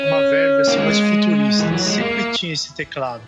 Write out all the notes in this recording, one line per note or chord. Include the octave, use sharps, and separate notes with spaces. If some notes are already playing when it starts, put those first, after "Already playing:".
Already playing: C#4
A#3
G#3
E3
F#3
G#3
A#3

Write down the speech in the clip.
uma verve assim mais futurista. Sempre tinha esse teclado.